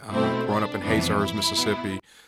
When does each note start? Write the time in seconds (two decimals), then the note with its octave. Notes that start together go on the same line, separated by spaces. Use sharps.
0.11 B2 A3 C4 E4
0.47 D4
0.82 F2 C3 E3 B3 D4
1.18 E4
1.53 B2 B3